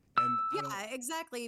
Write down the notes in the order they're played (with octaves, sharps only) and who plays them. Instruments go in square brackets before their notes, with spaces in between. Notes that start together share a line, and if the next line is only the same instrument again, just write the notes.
[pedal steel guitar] E6